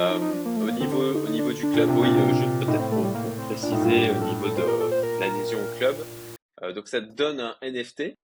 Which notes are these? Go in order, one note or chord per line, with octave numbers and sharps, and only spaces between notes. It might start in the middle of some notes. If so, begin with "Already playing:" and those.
Already playing: F3
D#4
D#4
D4
A#3
A3
A#3
D3 C4
D4
D#4
D#4
D4
D4
A#2
C3
A#2
C3
A#2
A2 D#4
C4
A3
G3
A#3
C4
A#2 D4
A2 D#4
G2 F4
A2
G4
G4
A4
A4
A#2 C5
A#4
A4
C5
A#4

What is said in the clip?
Au niveau au niveau du club, oui, juste peut-être pour préciser au niveau de l'adhésion au club. Euh, donc ça te donne un NFT.